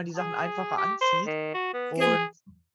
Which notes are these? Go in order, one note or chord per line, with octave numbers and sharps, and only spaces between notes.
G#4
G4
C5
D#3
F#4
B3
G#4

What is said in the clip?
man die genau. Sachen einfacher anzieht. Und genau,